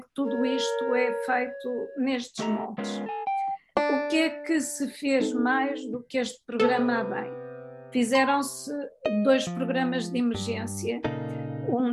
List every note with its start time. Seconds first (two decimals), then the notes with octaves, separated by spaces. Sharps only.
0.25 A#4 C#5
2.39 A3 G4 A4 D#5 E5 A#5
2.78 G#3 B3 C#4 F4 A#4
3.06 A4 G#5
3.27 G5
3.77 D4
5.20 C4 D#4 A4
6.60 C3 B3 A4
8.15 C6
9.06 D#5
9.47 F3
10.35 G2
11.04 A#2 C#3 A#3 D#4 A4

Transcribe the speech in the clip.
que tudo isto é feito nestes moldes. O que é que se fez mais do que este programa a bem? Fizeram-se dois programas de emergência, um